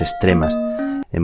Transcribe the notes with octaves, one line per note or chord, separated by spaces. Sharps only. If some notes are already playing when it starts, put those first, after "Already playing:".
F5
A#3
D#5
C#4